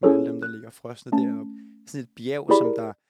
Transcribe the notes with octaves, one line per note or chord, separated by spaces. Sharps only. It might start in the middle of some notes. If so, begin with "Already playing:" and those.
C#4 E4 G#4 A4 B4 C#5
F#6
A3 C#4 A5
E4 G4 G#4 B4 D5 B5
A#4